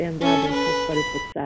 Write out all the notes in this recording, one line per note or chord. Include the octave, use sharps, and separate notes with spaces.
C#4 A4
B4
B5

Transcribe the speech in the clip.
Ändå hade hon toppar uppåt